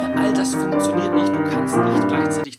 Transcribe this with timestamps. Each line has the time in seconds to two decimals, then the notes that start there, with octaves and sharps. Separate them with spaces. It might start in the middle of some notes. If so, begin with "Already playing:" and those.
Already playing: F2 D#5
0.12 C3 D#3
0.32 F2
0.52 D#3
0.72 G2 D5
0.92 F3
1.13 G2
1.33 D#3
1.52 C2
1.73 A#2 F3
1.93 G2
2.13 D#3